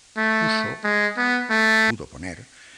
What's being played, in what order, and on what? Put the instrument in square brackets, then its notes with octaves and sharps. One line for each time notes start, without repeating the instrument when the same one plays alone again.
[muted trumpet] A3
G#3
B3
A3